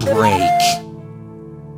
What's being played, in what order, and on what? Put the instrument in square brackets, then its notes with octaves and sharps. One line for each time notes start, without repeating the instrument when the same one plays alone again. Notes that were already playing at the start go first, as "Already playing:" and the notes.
[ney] C#5
A4
A#5
A5
F5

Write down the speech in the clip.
break,